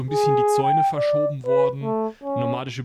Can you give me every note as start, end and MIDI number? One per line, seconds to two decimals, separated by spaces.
0.11 0.59 68
0.63 0.88 79
0.96 1.28 74
1.46 1.68 71
1.82 2.07 57
2.23 2.57 61